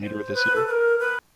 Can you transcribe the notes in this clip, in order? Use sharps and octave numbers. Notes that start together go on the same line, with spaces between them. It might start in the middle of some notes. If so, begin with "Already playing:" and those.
C5
B4
A4
B4
A#4
B4